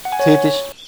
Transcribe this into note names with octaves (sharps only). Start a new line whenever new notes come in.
F#5
G#5
C#5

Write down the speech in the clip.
tätig.